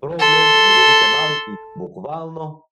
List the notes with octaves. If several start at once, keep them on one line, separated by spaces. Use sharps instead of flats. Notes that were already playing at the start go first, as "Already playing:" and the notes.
A4 C6